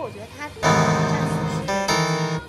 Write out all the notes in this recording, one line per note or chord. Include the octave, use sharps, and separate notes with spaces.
D#2 G#2 C3 E3 A3 B3
G3
D#3 E3 A4 A#5